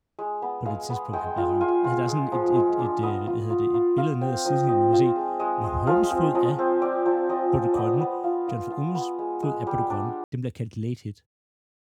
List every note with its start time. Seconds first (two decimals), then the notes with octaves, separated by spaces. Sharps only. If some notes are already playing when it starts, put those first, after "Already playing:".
0.19 G#3
0.42 B3
0.66 G#3 F5
0.90 B3
1.13 G#3 G5
1.37 F4
1.61 F4 G#5
1.84 F4
2.08 G#3
2.32 F3
2.56 G#3
2.79 D4
3.03 B3 D#5
3.27 F4
3.50 F4
3.74 F4
3.97 F4 F5
4.21 C4 G5
4.45 F3 D#5
4.68 C4 D#5
4.93 F4 C5
5.16 G#3
5.40 G#3 D#5
5.64 G#3
5.87 F3 F5
6.11 C4
6.35 F3 D#5
6.59 C4
6.82 C4 D5
7.06 F3
7.29 F3 D#5
7.53 F3
7.73 B3 D5 D#5
8.00 B3
8.24 F4 F5
8.48 F4
8.72 F4
8.95 B3
9.19 G#3
9.43 G#3
9.67 G3
9.90 D4